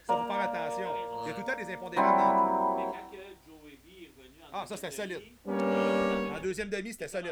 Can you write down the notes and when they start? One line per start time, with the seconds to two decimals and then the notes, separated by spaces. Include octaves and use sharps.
0.09 A#3 D5 A#5
1.96 F#3 G3 C4 E4
5.46 G3 A#3 B3 C#4 D4 C#5